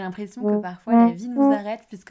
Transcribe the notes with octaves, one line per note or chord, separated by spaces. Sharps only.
G#3
A#3
C#4